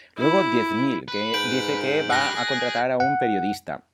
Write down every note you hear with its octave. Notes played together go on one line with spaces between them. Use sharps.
E4
B4
G#2 G6 D7 F#7
G4 B4 F#6 A#6
G#4
F#5